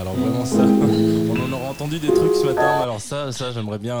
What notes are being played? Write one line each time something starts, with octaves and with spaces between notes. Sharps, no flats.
C3 B3
G#3 A#3 C4 E4 G5
A2 E3 G#4
E7
G3 F4 F#4 G#4
A4 D#5 F#5 A5 G#6